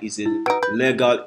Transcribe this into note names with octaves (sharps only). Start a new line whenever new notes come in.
E4
F#3 D#4 B4 D7
B4 G6